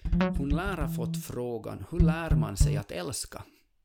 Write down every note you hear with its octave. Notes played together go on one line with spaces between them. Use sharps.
E3
F3
F#3
F3
E3
D#3
E3
E3
D#3
D3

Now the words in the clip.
Hon lär ha fått frågan, hur lär man sig att älska?